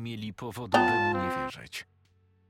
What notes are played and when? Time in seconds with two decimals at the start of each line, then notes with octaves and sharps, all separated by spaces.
0.74 B3 F4 G5 A5 A#5
1.14 C4